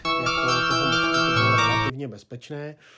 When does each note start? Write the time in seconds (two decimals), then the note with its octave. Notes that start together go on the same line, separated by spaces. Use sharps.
0.05 E3 C#6 E6
0.26 D6 F6
0.38 E3
0.48 E6 G6
0.71 E3 E6 G6
0.92 D6 F6
1.03 E3
1.14 E6 G6
1.36 A2 C#6 E6
1.58 A#5 D6
1.69 A2